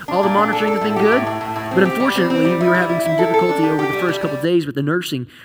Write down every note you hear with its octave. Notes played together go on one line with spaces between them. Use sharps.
D4
A#2
D4
A4
A4
A2
G4
A2
A2
A2
A2
C4
G4
G3
C4
C4
G3
E4
G3
E4
E4
A4
A4
D4
G4
G4
G3
G3
G3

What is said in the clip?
All the monitoring has been good. But unfortunately, we were having some difficulty over the first couple days with the nursing